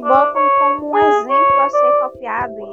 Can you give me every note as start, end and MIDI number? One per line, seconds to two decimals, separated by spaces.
0.04 0.28 62
0.35 0.73 73
0.94 1.17 68
1.30 1.65 73
1.74 2.03 74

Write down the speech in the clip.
botam como um exemplo a ser copiado.